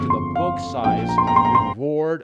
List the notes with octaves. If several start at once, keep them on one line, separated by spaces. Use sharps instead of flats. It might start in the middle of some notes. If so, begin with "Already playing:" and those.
Already playing: G1 F2 C#3 F3 C#6
C6
F5
A#1 A#2 F3 G5
A#5
C6
A#5
C6
A#5
C6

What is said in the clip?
to the book size reward